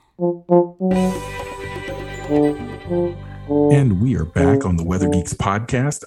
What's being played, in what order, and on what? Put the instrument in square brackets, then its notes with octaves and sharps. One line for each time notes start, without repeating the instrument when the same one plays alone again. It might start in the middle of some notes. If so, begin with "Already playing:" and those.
[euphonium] F3
F3
F#3
D3
F3
D3
C#3
D3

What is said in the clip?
And we are back on the Weather Geeks podcast.